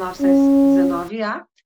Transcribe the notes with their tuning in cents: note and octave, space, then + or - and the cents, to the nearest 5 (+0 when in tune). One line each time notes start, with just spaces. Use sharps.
C#4 -10